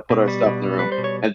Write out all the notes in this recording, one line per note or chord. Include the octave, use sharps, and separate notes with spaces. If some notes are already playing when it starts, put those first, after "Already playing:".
B2
G3
B2
G3
G3 B4
C5
B2
C#5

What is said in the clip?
put our stuff in the room. And